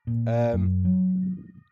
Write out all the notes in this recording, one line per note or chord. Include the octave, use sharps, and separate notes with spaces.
A#2
F#2
F#3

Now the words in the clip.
Ähm,